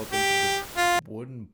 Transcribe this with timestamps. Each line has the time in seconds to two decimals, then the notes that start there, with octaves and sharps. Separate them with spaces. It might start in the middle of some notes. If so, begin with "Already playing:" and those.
0.12 G4
0.77 F4